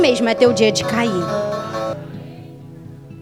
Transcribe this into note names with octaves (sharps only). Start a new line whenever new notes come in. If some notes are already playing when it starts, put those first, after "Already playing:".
Already playing: A2 E3 G#3
A2
F#3 B3
A3
A3
F#3 G#3
A3
A2 A3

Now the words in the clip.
mesmo é teu dia de cair.